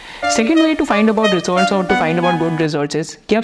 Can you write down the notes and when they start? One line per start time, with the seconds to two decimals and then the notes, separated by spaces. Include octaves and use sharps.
0.23 D4 F5
0.55 D#5
0.89 D5
1.23 D#5
1.56 D4 F5
1.72 D4
1.89 B3 F#5
2.23 G#5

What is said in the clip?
second way to find about result और to find about good results is कि आप